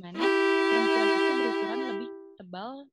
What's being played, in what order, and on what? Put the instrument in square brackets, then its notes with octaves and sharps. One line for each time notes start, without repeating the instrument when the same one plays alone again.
[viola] E4 G4